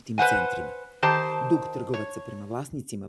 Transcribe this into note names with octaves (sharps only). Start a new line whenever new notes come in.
B4 C5 F#5 G#5
D#3 G4 C5 A5
C#5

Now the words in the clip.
tim centrima. Dug trgovaca prema vlasnicima